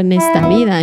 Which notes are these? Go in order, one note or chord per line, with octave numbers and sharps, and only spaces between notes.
E4
B3 E4